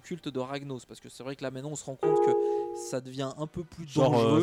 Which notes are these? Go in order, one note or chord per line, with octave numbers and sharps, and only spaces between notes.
F4 G#4 A#4 G#5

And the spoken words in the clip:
culte de Ragnos, parce que c'est vrai que là maintenant on se rend compte que ça devient un peu plus Genre, euh, dangereux.